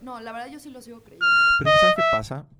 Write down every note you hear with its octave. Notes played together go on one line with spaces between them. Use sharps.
F6
D#5
E5